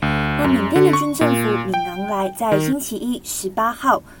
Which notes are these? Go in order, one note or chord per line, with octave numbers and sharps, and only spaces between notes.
D2
F#2
D3
C#6
A#2
G5
D#3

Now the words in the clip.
那缅甸的军政府敏昂莱在星期一十八号。